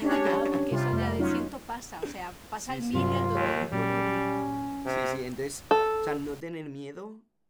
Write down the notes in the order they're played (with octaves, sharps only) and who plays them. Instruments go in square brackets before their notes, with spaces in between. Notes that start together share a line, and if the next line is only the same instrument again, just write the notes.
[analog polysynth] C#4 D4 G4 C#5
C3 G3 F4
F2 G3 A3
F#3 C#4 D#4 F4
[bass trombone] C2 [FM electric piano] G2 C3 F#3 [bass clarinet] F4
[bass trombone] D#2 [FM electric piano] C#5
[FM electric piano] A#2 F#3 [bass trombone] G3 [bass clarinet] C#4
[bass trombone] C3
[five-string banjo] A4